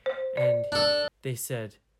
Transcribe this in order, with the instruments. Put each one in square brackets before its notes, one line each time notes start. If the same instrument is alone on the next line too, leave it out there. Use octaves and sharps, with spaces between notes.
[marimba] C5
D5
[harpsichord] D4 A4